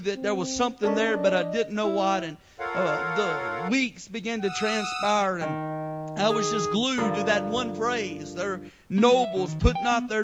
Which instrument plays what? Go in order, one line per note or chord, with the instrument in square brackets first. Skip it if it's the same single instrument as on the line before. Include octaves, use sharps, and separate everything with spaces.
[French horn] C4
[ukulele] C#4 A4 A#4 [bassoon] D4 [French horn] D5 [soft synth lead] D#5
[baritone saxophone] E4
[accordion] F4 A4 A#4 C#5 F5 F#5
[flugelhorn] F#5 [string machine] D#6 E6
[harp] D#3
[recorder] G#4
[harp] G2 D3 F3 A4 A#4
[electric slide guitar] A#3
F#3
E5
D3
D#3
E3
G5
B3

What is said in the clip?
that there was something there, but I didn't know what. And uh, the weeks began to transpire and I was just glued to that one phrase. Their nobles put not their